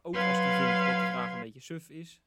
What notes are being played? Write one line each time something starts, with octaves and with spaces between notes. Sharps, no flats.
F#3 B4 F5 C6 G#6